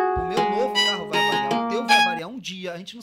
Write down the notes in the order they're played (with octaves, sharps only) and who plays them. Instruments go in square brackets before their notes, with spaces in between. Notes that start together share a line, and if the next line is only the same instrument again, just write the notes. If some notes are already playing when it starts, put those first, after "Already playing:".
Already playing: [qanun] F#4 G#4
G#3
[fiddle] B5
[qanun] G#3 [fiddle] A#5
[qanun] G#3
A#3
[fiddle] G#5